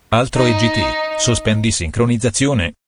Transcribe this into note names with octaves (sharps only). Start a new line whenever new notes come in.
D#4